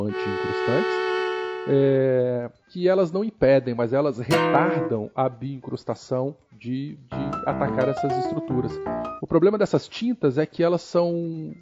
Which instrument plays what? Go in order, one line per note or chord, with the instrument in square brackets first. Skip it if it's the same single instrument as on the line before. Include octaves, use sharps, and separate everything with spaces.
[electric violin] F#4 A4
[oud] E3 D#4 F4
[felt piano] C2
E6
C2
A2
D#5
F5
F#4
E4
D#2
G4
A#1
D#6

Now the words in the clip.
anti-incrustantes, é, que elas não impedem, mas elas retardam a bioincrustação de, de atacar essas estruturas. O problema dessas tintas é que elas são.